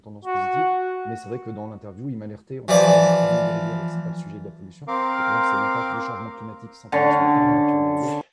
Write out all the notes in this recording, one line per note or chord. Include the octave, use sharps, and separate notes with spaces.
F#4
E3 F3 D5
C4 A#4 F5 D6
D3 C#4